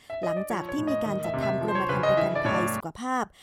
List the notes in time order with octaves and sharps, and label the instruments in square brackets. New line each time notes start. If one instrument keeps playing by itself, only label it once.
[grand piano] E5
D#5
D5
F3 C#5
C#5
A2
D#5
D#3 D#5
E5
C3
E5
F3
C5
C#5
C#3 B4
D#5
E3 E5
D5
A2 C#5
D5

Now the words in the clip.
หลังจากที่มีการจัดทำกรมธรรม์ประกันภัยสุขภาพ